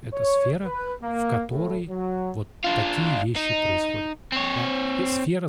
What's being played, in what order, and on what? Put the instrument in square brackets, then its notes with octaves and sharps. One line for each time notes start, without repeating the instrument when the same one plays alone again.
[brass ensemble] C#5
B4
A#3
A2
F#3
[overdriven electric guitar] D4 F4
D#4
C4 C#5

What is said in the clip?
это сфера, в которой вот такие вещи происходят. Да? И сфера,